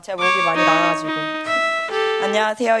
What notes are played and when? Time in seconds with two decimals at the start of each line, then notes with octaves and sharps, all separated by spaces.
0.19 C#5 D6
0.55 D#4 C#5
1.05 D#4
1.47 E5
1.90 G4 A4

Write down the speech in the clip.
제 목이 많이 나가가지고. 안녕하세요.